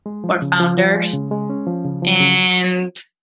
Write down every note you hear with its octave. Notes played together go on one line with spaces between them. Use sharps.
G#3
F3
C#3
F3
F3
G#3
C#3
G#3
C#4
F3
C#3
F3
C#3